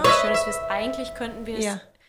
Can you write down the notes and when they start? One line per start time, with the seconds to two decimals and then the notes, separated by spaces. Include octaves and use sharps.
0.04 B4 C#5 D#5 E5
0.34 E5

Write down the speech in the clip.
Ja, wie schön ist es. Eigentlich könnten wir es ja.